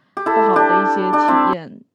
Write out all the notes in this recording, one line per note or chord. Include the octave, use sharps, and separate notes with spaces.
G4
E4 A4
D4 G4
D4 G4
C4 E4